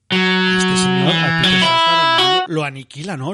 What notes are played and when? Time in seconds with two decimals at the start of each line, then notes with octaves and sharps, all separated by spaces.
0.12 F#3
1.06 E3
1.43 F#3
1.62 E4
2.18 F#4